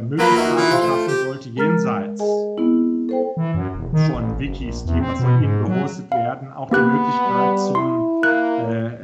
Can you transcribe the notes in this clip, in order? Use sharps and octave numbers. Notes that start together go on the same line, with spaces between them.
F#3 A#3 F4 B4 B5
D#4 F4 F#4 E5
E3
C3 C5 F5
A3 C5
G4
G#3 A#4 A#5 F6 A6
G#4 D#5 G#5
B3 C4 E4
A4 C5 G5
E3
F#2
E1
D#3
A1
F#1
A#1
E2
C4
B2
G#2
F#3
F5
A#3 B3 G4 F#6
G3
E4 C6
A#3 F#6